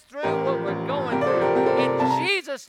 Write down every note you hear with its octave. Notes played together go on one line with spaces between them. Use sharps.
A1 G4 A#4
F3
A1
G2
C2 G4 A#4
D5
A4 C5
F3
G4 A#4
C2 G4 A#4
A4 C5
C3 A#4 D5
C2 A5
A#5